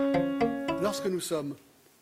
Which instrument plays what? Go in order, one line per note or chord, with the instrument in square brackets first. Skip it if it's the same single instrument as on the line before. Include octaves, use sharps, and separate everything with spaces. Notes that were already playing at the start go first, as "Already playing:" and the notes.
Already playing: [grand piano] C#4
[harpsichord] F3
A#3
E4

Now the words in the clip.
lorsque nous sommes